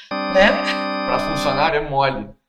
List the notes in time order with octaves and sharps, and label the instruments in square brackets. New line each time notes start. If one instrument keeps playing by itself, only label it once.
[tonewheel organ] G3 C4 D4 D5 D#6